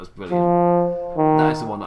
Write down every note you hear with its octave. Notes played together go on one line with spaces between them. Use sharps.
F3
D#3